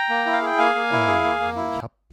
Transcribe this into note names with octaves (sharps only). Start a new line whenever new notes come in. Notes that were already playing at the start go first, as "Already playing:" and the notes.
Already playing: G5 A#5
A#3
E4
F5
G#4 G5
A#3 F5 G#5
A#3
E4
G#4
A#3
A#3
E4